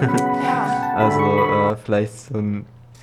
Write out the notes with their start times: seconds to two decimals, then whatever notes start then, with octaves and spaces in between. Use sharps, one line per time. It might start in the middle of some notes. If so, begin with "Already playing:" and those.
Already playing: C#3 F#3 B3 F#5
0.08 B5
0.26 B5
0.40 F#5
0.45 G5
0.64 F#5
0.83 A5
1.00 D2 D3 A3 B5
1.19 C#6
1.38 B5